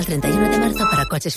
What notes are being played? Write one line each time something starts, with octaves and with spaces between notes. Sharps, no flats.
D2 G#4
G#3 A3 E6